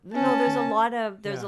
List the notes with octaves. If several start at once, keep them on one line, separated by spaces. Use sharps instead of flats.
C#4 A5